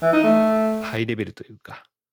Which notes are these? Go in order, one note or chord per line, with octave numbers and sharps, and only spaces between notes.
E3
D#4
A3